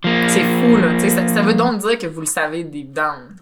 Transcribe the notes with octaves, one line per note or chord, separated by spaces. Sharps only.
F3 A#3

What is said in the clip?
C'est fou, là. Tu sais, ça, ça veut donc dire que vous le savez deep down.